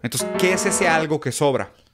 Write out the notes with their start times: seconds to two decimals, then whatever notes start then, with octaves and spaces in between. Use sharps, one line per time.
0.20 F#3 G#3
0.34 G3 A3
0.50 G#3 A#3
0.66 A3 B3
0.80 A#3 C4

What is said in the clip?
Entonces, ¿qué es ese algo que sobra?